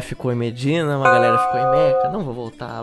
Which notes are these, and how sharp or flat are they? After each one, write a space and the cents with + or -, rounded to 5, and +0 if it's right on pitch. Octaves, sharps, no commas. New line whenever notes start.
C5 +0 F#5 +0 D#6 -10